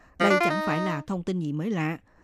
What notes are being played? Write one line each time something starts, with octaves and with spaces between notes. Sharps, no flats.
F3
D4
F4
D#4